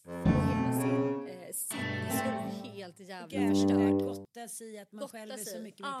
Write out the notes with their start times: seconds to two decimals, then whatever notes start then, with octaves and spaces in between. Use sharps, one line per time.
0.07 F2
0.25 F2 C#3 A3
0.52 B2 C4
0.78 C#3
1.71 G2 B2 A3
2.10 A2 G3 C4
3.33 G2